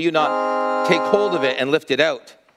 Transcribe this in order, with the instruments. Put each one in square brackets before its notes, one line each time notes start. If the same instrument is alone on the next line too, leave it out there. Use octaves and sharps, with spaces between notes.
[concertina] C4 D#4 G#4 F6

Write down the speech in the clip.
you not take hold of it and lift it out?